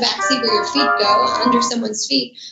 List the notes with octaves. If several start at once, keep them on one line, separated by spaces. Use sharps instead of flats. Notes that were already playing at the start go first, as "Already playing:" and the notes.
Already playing: G5 G#5
G4 D5
F4 B5
G#4 D5 F5
B3 C6
D6
D#4 B4 B5
C6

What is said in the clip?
back seat where your feet go under someone's feet.